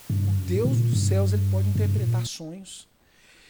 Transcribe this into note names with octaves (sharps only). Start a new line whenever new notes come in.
G2
F#2
A2
A#2
G2
G2
A#2